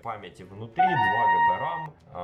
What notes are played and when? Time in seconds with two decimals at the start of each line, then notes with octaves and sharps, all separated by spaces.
0.79 F#5
0.87 A5
0.96 A#5